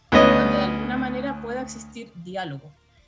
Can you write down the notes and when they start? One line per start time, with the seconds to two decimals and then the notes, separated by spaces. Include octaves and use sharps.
0.12 D2 B3 C#4 D#5